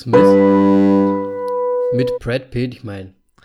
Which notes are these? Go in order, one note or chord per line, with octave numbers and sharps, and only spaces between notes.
G2 B4